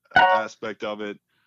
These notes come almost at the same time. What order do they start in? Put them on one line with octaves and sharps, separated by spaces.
F#5 A#5 C#5